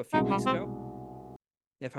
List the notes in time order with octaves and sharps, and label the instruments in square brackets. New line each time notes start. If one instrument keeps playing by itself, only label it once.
[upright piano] C2 B2 G#3 [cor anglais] D#4
[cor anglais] G3
C4